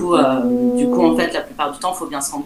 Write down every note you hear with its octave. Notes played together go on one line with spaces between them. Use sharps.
C4
B3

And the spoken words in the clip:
coup, euh, du coup, en fait, la plupart du temps, il faut bien se rendre